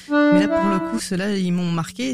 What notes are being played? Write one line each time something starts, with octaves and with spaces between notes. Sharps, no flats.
D4
E4